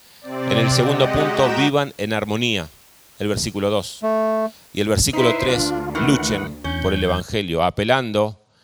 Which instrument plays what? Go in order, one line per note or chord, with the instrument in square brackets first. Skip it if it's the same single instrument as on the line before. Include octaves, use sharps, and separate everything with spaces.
[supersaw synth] C3 C4 D5
G#3 G4 D#5 F#5
F#4 A#5 G6 B6 D7 E7
[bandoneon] A3
[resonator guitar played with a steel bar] D#4 [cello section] E4 B4 C5
[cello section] D2 [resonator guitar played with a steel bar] D4 [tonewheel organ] F4
[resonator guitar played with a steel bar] D#3 E3 [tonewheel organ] F#5
[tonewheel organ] E2 G6 [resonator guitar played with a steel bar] C#4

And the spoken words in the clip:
En el segundo punto, vivan en armonía, el versículo 2. Y el versículo 3, luchen por el Evangelio, apelando